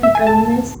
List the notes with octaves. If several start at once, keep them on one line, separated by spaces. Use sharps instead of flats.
E5
G#5
A5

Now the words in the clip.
picarones